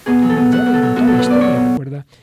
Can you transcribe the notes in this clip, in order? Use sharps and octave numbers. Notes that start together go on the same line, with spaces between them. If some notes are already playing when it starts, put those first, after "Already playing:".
B2 G#4
F#3
A4
B2
F#3 F#5
B2
A4
F#3
B2 F#4
F#3 A4
B4
B2 D5
F#3 C#5
B2